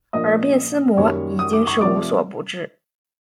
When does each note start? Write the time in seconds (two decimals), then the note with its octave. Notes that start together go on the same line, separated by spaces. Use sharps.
0.13 A#2 F3 A#3 D4 D#5 D#6
0.97 F#2 D#3 G3 A#3 C#5 C#6
1.39 D#6
1.53 D6
1.67 C#6
1.81 C3 F3 A3 D5 D6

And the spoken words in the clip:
耳鬓厮磨已经是无所不至。